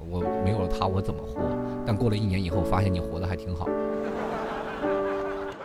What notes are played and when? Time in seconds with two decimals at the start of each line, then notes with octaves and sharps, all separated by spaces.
0.21 A3 C#4 F#4
1.36 B2 G3 D4
2.51 E3 A3 C#4
3.66 A3 D4 G4
4.81 G3 D4 G4